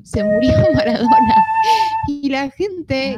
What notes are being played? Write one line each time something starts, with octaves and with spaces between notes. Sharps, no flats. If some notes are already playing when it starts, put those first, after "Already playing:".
D#5
A5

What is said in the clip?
se murió Maradona. Y la gente